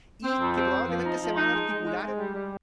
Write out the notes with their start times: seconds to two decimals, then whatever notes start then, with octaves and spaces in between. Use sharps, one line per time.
0.23 C4
0.39 F2
0.55 C4
0.72 F2
0.87 F3
1.04 D#4
1.20 F3
1.36 D#4
1.52 G#3
1.68 G#3
1.84 G#3
2.01 G#3
2.17 G3
2.33 G3